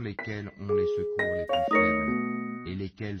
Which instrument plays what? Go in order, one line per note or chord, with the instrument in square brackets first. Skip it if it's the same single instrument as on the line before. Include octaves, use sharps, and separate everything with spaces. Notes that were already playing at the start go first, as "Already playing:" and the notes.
[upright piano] B6
[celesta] G#4
[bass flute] D#5 [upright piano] A#6
[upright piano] C#5 F7 [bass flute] F5
[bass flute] A3 [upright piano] D#4 A#4 C#5 [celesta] D#6 A#6 C#7
[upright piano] B2